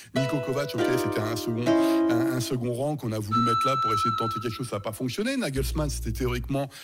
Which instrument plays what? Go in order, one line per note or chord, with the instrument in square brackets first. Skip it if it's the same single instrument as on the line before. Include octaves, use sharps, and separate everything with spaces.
[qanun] B4 E5 B5
D#4 F4 G4 D5
C#4 E4 C5 D#5
[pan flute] E6
[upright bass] A#1